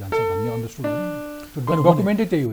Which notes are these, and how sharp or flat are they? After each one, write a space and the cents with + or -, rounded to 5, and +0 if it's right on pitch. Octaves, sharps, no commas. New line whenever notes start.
A4 +35
D4 +10
C6 -15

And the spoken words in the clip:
जान्छ भन्ने अन्डरस्टुड हो नि। डकुमेन्टै त्यही हो